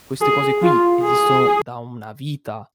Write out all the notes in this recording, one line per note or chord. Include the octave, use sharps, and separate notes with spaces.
G#4
F4
G#4